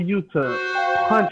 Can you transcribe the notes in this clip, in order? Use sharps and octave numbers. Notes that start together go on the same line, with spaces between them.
F#4 C5 F#6
F5 G5